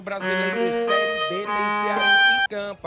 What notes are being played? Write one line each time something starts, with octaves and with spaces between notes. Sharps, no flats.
F#3
A#3
D#5
G#3
G5